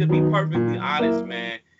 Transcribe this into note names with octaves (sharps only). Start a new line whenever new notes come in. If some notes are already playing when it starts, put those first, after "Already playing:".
Already playing: D#3
F#3 B3 D#4
A#2 F#3
A#3 E4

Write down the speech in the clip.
To be perfectly honest, man,